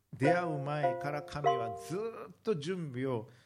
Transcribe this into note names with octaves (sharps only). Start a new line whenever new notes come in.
F4 C5 F5
F4 C5 F5
G4 A#4 F5 C6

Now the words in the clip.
出会う前から神はずっと準備を